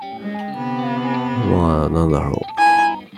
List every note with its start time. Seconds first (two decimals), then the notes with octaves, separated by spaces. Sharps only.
0.21 G#3
0.56 C3 B3
2.58 E4 G#5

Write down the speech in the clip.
まあ、なんだろ